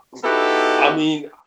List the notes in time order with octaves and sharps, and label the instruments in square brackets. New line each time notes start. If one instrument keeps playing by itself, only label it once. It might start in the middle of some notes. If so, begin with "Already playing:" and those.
[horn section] B3 D#4 E4 F#4 G4 A4